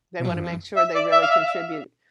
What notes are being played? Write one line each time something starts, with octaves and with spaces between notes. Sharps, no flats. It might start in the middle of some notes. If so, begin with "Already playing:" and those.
E5
D5
E5
F5
E5